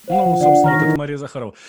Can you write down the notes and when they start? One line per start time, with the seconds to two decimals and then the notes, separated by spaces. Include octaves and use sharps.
0.08 C5 F5 F#5
0.26 F3
0.40 D3 D5 F#5
0.64 D#3 C#5 A#5 F6 A#6
0.79 E3 D#4 A#4